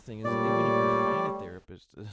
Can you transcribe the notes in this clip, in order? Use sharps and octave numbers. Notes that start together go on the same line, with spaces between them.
A#2 G3 A3 C#5 D5